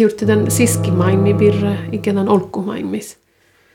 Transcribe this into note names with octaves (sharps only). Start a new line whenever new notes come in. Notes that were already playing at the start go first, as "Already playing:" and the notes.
G#2 E3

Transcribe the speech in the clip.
juuri tämän siskimaimi birra ikään olkkumaimis.